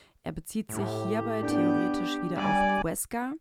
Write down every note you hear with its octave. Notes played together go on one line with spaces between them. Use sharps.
A2 G4
B3 D4 G5
G3 D5 G#5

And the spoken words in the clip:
Er bezieht sich hierbei theoretisch wieder auf Quesca.